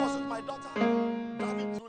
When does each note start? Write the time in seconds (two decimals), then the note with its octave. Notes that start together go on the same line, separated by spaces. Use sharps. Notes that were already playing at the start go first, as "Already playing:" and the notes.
Already playing: C#4
0.76 G#3
0.81 A#3
1.39 G#3